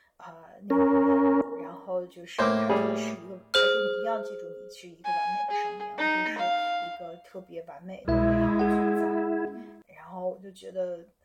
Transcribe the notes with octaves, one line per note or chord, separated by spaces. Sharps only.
C#4 A#4
A2 A#3 C5 D6
G3 G#4
G#4 C5 F6
G#5
G#4
D#4
F5
C2 B2 G#3 E4 E5
G#4 F#5